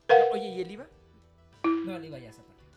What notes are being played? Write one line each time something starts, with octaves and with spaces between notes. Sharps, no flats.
A#4 B4 F5 F#5
E4